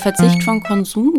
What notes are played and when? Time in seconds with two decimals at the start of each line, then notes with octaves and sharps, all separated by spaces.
0.02 G5
0.19 F3
0.33 C#7
0.65 E5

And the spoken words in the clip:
Verzicht von Konsum